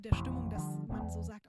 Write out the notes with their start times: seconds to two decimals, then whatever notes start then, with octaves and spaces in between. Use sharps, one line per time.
0.12 A1 F2 C3 E3
0.57 D3 F3 G3
0.89 E1 A1 A2 B3
1.03 E2